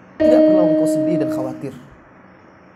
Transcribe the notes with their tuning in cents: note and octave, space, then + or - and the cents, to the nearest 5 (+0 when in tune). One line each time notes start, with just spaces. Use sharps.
D#4 +0 D5 +25